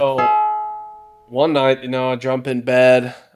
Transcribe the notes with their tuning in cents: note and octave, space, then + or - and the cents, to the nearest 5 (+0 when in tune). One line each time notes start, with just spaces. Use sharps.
G#4 +40 E5 +40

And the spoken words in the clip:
So one night, you know, I jump in bed,